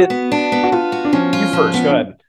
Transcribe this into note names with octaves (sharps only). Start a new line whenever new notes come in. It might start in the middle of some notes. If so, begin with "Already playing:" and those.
Already playing: F#4
B3
D4
B3
F#4
B3 F4
F#4
D4
F3 C#4
F4
F3
B3
D4